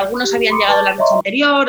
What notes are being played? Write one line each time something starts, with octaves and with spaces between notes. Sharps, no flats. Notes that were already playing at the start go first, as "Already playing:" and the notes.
G4
B5 C6 D6 D#6 C#7
B4 A5 C#6 D6 A6
C#5 D#5 E5 A#5 C6 C#6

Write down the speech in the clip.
algunos habían llegado la noche anterior,